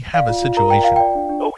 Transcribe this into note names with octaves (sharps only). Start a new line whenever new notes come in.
D5 F5
F4
F4
A#4 A#5
D5 G5
F4 F5
D5 G5
D4
D4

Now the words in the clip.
have a situation. Oh,